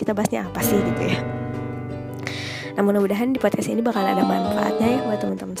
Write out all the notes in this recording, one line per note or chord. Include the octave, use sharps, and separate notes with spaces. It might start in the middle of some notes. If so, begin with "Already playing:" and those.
G2 B2 D3 A#3 C#4
C4
A#3
G#3
D3
B2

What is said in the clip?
kita bahasnya apa sih gitu ya. Nah mudah-mudahan di podcast ini bakal ada manfaatnya ya buat teman-teman